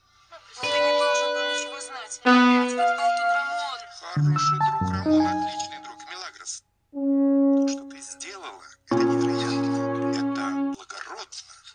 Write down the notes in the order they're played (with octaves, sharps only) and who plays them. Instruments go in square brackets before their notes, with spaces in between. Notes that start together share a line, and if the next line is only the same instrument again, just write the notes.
[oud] D4 [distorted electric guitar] B4
[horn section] B3
F5
[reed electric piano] D3
E6
A5
F#2
D#4
G#5
[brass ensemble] C#4
[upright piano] A#2 [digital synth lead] C#4